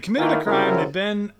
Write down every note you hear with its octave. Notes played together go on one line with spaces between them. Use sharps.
D#3 E3 A#3
C2 C#3 F#3 C4 E4 A#4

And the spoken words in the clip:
committed a crime. They've been